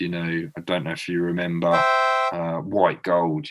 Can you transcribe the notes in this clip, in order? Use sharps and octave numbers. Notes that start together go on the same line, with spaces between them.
C5 E5 G5